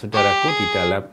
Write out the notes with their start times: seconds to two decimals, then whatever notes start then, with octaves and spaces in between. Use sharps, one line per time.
0.14 G4
0.48 G#4